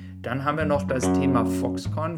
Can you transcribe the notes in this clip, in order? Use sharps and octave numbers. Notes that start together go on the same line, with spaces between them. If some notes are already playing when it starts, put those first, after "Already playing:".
Already playing: F#2
E2
F#2
F#2
E2
F#2
G#2